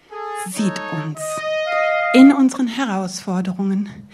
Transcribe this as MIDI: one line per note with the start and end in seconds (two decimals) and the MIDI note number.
0.12 0.43 68
0.12 0.43 69
0.55 1.06 63
0.55 1.06 69
0.55 1.06 73
1.17 2.35 75
1.66 2.41 77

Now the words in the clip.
sieht uns. in unseren Herausforderungen.